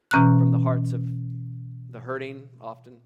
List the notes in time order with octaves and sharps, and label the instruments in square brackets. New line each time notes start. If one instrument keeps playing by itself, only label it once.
[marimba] B2 E3 C#4 A#5 F6 F#6